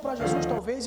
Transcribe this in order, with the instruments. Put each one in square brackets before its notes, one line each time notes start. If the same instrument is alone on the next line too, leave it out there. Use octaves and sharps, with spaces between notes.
[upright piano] D#2 D3 F3 A3 F5
D#5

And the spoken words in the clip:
para Jesus talvez